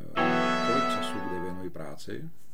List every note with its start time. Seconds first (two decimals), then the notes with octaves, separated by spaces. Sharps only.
0.17 E3 F#3 B3 A4 C#5 D#5 E5 G5